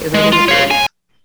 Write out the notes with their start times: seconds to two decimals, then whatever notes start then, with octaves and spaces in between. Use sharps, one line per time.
0.14 G#3
0.33 F4
0.48 C#5 F5
0.71 G#5